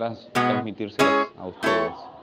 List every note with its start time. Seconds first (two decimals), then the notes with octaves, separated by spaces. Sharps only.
0.35 B2 G#3 B3 F#4
0.99 G#3 C#4 E4 G#4 C#5
1.63 A3 E4 A4 C#5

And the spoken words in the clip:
transmitírselas a ustedes.